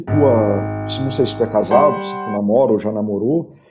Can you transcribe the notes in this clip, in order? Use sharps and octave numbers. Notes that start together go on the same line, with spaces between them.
G#1
G3 C5 F#5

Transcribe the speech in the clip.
tua. Não sei se tu é casado, se tu namora ou já namorou,